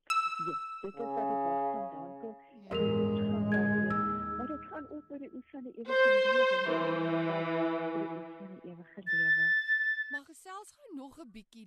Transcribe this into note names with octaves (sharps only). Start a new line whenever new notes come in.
E6
C#3
A1 E2 G2 G#3 G4 A#4 F7
D3 E3 G#6
D#2 E6
C5
E3
A6